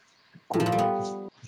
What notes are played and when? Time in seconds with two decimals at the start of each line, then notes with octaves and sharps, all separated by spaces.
0.53 A2
0.60 F3
0.66 A#2
0.72 G3
0.79 B3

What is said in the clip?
cool.